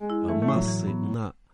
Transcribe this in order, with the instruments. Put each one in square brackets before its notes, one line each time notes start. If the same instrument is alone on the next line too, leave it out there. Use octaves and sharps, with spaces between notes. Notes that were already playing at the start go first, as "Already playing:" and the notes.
Already playing: [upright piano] G#3
[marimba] E4
[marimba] E3 [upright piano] A3
[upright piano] A3
[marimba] A2
[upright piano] F#3
[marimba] E3
B3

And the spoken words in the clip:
э, массы на